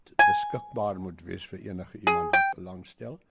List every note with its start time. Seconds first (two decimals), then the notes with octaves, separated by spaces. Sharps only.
0.19 G#5
2.07 G#4
2.33 G5